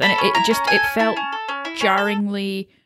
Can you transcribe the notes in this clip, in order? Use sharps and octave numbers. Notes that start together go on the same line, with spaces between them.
A4 B5
C#4
E4 A#5
C#4
A4 G#5
C#4
E4 A5
C#4
A4
C#4
E4
C#4
A4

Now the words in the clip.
And it, it just it felt jarringly